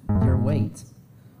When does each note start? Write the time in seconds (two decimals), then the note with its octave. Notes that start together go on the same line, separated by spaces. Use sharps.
0.09 G#2
0.15 F#2
0.21 A2
0.27 F2
0.34 G#2